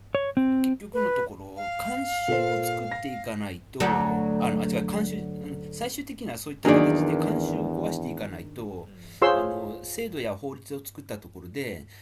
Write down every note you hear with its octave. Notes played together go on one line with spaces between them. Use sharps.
C#5
C4
B4
F5
A#2 A4 C5
A#6
D2 F#3 A4
E2 D#3 F#3 A#3 D4 G#4 D5
F4 G#4 C5 C#5 C6 E6